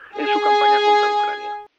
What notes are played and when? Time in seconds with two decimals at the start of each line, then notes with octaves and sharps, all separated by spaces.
0.17 G#4 G#5